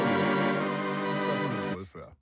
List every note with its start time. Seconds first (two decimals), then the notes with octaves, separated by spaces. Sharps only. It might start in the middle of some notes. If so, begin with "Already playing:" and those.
Already playing: D3 G3 A#3 C#4 F4 B5
0.60 D3 G3 B3 D#4 C6
1.05 B5
1.50 D3 G3 B3 D#4